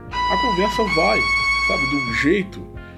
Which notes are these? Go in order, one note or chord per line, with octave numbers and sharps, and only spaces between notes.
B5
C#6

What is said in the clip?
a conversa vai, sabe, de um jeito